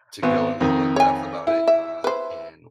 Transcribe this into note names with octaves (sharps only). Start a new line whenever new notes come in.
G#1 B3
F2 D#3
C#5 G#5
E4
E5
B4 C5